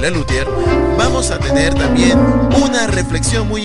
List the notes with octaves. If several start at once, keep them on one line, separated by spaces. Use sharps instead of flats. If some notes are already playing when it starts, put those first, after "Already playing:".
Already playing: C5
G4
F4
E4
D4
C#4
B3
A#3
C4
C#4
D4
C#4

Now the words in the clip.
Lelutier, vamos a tener también una reflexión muy